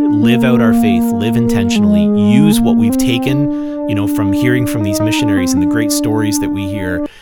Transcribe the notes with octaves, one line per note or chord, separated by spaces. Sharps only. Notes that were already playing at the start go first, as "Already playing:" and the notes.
Already playing: D4
A#3
G#3
A#3
C4
D4
D#4
D#4
D4
C4
D4